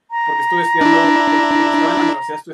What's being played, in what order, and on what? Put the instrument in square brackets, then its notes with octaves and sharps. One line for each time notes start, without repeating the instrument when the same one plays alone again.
[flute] A#5
[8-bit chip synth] D4 E4